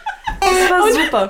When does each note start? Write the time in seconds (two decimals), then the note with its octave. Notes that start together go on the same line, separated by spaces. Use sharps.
0.42 G4
0.46 F#4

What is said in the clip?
Das war super.